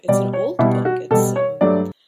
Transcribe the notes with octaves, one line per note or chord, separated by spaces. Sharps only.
B2 G3 D5
C#5
B2 G3 E4
F#4
B2 G3 A4
C#5
G2 F#3 A3 D5